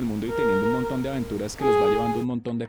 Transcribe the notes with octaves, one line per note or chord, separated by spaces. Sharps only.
A#4
G#4